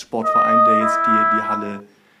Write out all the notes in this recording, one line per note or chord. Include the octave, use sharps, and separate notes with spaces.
D#5
E4